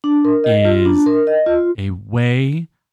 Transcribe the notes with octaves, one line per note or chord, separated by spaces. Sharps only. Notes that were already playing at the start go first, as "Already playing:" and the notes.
D4
A#4
D#5
F4
D4
A#4
D#5
F4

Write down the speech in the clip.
is a way